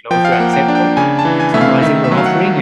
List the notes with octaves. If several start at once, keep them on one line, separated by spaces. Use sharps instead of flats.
F3 G5
F5
F#5
A#3
G5
D4
G5
C#3 G#5
A5
E3
G#5
A3 E5
F5
D#3 E5
E5
F#3
F5
F#5